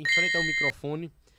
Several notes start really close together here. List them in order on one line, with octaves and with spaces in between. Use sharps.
A#6 C7 G7